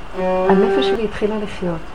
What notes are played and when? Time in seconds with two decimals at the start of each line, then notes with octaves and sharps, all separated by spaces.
0.15 F#3
0.45 G3